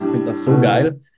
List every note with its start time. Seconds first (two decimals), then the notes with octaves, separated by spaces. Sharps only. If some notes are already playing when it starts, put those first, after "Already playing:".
Already playing: A2 G3 D4
0.46 B2 A3 E4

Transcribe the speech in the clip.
Ich finde das so geil.